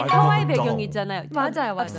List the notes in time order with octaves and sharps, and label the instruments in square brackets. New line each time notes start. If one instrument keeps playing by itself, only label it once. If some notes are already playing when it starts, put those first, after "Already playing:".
[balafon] D3 F#5 C#6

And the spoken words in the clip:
I've got 하와이 the doll. 배경이잖아요. 맞아요, Of 맞아요.